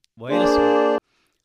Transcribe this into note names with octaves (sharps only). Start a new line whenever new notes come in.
A#3 D4 G#4 C5 D5